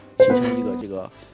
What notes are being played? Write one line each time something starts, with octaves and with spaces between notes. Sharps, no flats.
C5
B3 B4